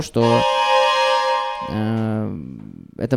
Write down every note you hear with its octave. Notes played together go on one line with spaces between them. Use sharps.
C5 D5 G#5 A#5 C6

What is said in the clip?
что это